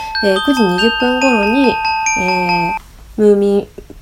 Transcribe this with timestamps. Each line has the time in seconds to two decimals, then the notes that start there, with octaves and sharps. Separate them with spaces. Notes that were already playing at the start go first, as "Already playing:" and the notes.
Already playing: A5
0.15 G6
0.36 D#6 G7
0.57 A5
0.78 G6 F7
1.00 A5
1.21 A5 D#7
1.43 A5
1.64 A5
1.85 A5
2.06 A5 D7
2.28 A5
2.49 A5